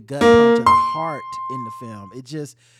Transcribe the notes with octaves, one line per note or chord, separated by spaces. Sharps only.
A#3
C6